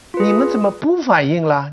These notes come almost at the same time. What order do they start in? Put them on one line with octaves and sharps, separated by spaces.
F4 B4 G#4